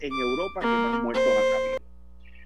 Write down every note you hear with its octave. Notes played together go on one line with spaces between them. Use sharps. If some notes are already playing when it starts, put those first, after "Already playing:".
D6
A#3
C5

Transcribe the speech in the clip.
en Europa que más muertos han habido.